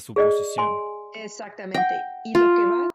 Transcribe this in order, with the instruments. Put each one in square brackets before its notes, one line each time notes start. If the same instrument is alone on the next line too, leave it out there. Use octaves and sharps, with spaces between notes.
[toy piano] G#4 D5 D#5
G#5 C6
[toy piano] E5 F#5 [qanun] G5
[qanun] F4